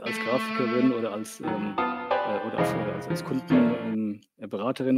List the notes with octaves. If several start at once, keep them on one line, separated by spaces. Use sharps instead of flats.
A3
D#3 F#3
B3 F4 A5 D#6
G4 B4 C5 D5 G#5
C2 F2 G#3 D#5 F5
F3
F3 A3 A#3 C#4 D4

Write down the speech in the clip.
als Grafikerin oder als ähm, äh, oder auf, äh, also als Kundenberaterin